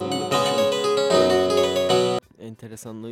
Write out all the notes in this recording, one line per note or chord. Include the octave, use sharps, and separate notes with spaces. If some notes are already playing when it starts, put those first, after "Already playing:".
Already playing: G#2 F#3 B3
F#5
C#3 G#3 B3 D#5
F#5
C#5
B4
G#4
C#4
F#2 F#3 B3 D#4
F#4
G#4
C#5
B4
C#5
B2 F#3 B3 F#5